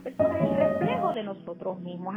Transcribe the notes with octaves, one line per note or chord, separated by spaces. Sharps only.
F#2 D#5
F3 G#3 C#5
F#2 D#5
F3 G#3 F5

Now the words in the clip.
personas es el reflejo de nosotros mismos.